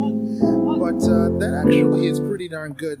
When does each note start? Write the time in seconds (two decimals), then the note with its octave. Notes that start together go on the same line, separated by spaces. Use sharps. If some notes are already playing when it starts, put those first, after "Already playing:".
Already playing: A1 A2 G#3 C4
0.41 B1 B2 G#3 C4 E4
1.02 F1 F2 C3 F3 A3
1.63 D3 F3 B3 D4